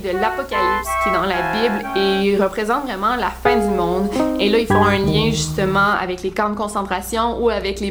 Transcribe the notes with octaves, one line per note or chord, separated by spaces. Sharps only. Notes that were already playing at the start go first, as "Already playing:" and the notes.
F#4
B3 A4 B4 A5 C6
E5 G5 C#6
E4 F#4 C5 F5 G#5 A5
A3 C#4 G5
G#4 F5
C4 D#4
G2 G4 B5 G#6
D2 D#3